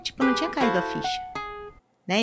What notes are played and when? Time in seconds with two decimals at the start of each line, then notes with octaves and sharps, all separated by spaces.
0.21 G4 G#4 B4
0.60 E4 F#4 A4 C5 F5
1.04 F#5
1.35 G#4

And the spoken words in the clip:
Tipo, não tinha caído a ficha. Né?